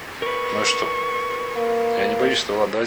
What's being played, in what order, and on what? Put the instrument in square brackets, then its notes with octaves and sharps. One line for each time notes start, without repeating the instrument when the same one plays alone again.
[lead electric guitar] A#4 B4 [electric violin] C#6
[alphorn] A#3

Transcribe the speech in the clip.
Ну и что? Я не боюсь, что ладно, давай